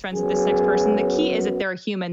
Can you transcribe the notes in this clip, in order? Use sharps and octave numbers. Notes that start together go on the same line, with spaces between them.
F#2 F#3 B3 G#4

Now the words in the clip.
friends with this next person. The key is that they're a human.